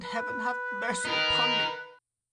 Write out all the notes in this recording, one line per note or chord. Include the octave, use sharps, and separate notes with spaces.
B4
D#4 A#4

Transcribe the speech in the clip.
heaven, have mercy upon me!"